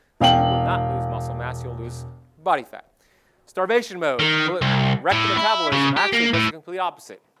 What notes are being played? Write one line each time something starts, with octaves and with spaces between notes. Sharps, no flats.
E1 F5 G5 F#7
D#3
C2
A2
E4
C#3
G4
A#3
A2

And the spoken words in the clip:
So you will not lose muscle mass, you'll lose body fat. Starvation mode. Will it wreck the metabolism? Actually, it does the complete opposite.